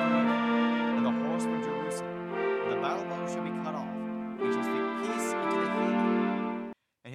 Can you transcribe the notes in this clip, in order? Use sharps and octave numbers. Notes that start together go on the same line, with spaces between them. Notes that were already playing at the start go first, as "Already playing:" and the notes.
Already playing: E3 A#3 D4 C5 E5
A#4 D5
A4 C5
F3 A3 C4
G4 A#4
G3 A#3 D4 E4 G4
F4 A4
E4 G4
F4 A4